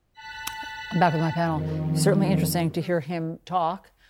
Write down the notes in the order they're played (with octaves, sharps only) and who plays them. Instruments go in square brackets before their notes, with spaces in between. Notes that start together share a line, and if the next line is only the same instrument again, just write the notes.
[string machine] A5 F#6 B6
F2 D#3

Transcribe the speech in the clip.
I'm back with my panel. Certainly interesting to hear him talk.